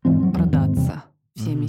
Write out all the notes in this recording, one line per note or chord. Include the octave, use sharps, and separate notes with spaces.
E1 G#2 E3 C4
F#3 C4
E2 F#3
G#2 D#3 B3 C4
E2 G2 C3